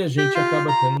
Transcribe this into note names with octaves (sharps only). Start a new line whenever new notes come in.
G4
F4
A#5